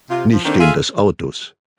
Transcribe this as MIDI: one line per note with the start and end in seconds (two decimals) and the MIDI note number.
0.09 0.24 48
0.09 0.24 65
0.31 0.41 53
0.45 0.55 50
0.45 0.55 51
0.45 0.55 55
0.45 0.55 58
0.45 0.55 60
0.45 0.55 62
0.59 0.72 65
0.59 0.72 68
0.59 0.72 69
0.59 0.72 76
0.59 0.72 77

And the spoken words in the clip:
nicht den des Autos.